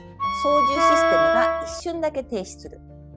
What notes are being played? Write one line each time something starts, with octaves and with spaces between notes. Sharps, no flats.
C#6
E4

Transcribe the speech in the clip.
操縦システムが一瞬だけ停止する。